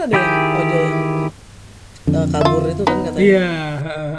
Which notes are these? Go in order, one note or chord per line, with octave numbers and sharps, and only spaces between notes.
D#3 E4 G4 G#4 G6
F2 D3
F4 E5
B3 D#4